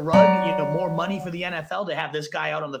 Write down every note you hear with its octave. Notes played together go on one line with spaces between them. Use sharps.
F#3 D5 F#5 A#5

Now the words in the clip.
rug, you know, more money for the NFL to have this guy out on the